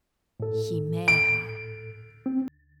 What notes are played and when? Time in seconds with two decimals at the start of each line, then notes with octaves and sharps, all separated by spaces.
0.40 A2 A4
1.08 D7
2.26 C4